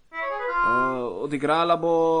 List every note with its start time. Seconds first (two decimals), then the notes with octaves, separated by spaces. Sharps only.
0.13 E4
0.22 C#5
0.30 G#4
0.39 B4
0.48 F4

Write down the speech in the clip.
Uh, odigrala bo